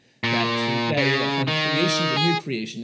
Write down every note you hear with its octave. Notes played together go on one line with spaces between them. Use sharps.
A#2
C#3
D#3
G#4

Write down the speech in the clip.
That, cre- that you know, from creation to new creation